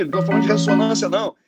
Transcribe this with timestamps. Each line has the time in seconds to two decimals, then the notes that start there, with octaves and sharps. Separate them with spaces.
0.13 E3
0.31 A3 C#4 F#4
0.49 E3
0.68 A3 C#4 F#4